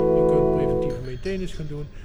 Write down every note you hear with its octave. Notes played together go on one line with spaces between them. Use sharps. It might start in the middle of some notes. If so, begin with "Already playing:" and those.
Already playing: E3 A3 F#4 B4